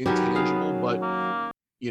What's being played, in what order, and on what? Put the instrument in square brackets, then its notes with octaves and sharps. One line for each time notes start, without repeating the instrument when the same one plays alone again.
[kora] D#3 C#4 G4 [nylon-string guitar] F#3 [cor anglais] B3
[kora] G#4 F5
[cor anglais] A#3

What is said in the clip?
intangible, but you